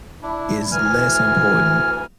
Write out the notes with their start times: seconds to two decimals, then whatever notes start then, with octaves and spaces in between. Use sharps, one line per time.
0.23 D4 E4
0.72 D2 E3 G#5 F6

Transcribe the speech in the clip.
is less important